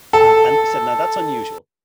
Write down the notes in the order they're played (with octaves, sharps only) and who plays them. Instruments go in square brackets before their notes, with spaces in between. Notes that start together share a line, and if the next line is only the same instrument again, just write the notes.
[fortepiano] A4